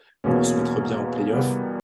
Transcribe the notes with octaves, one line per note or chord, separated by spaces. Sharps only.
E2 B2 F#3 A#3 C#4
G3 B3